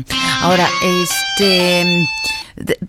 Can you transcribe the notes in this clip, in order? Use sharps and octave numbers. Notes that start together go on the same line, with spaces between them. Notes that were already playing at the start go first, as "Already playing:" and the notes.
C4
F3
C#5
G5
E5
A5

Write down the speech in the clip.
Ahora, este,